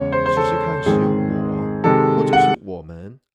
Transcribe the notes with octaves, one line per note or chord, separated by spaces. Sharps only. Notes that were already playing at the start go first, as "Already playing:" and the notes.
Already playing: E2 C#3 G#3 C#5
C5
C5
A4
G#2 D#3 G#3 C4 G#4
C3 D#3 G#3 C4 A4
F#5